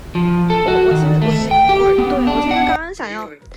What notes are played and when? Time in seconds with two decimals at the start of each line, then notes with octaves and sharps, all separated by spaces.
0.15 F3
0.50 A4
0.68 F#4
0.91 D#3
1.22 A3
1.51 G5
1.69 G4
1.98 B3
2.27 D4
2.51 F#5